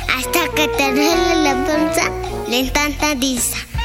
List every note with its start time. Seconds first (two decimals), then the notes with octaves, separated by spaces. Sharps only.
0.23 B2 F#3 B4
0.52 A#2 F#3 A#4
0.82 B2 F#3 G#4
1.11 B2 F#3 F#4
1.41 C#3 E3
1.70 A#2 F#3 E4
2.00 A#2 F#3 F#4
2.29 A#2 F#3 G#4